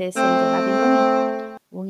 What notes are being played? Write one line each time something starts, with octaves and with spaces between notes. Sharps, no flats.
A3 C4